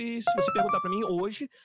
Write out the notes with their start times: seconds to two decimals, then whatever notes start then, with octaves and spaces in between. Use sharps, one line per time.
0.27 F5
0.38 C#5
0.48 E6
0.59 F5
0.69 D6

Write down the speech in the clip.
E se você perguntar para mim hoje,